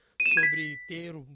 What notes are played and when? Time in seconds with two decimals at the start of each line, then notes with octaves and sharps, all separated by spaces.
0.20 D#7
0.26 E7
0.31 D#7
0.37 G#6
0.43 B6